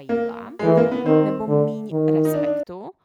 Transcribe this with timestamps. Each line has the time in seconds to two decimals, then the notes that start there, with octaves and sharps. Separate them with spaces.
0.09 A#3
0.59 G#3
0.63 E3 A3
0.77 A#3
0.91 B3
1.05 D#3 C4
1.48 D3
1.92 D#3
2.25 D#4
2.34 D4
2.46 D4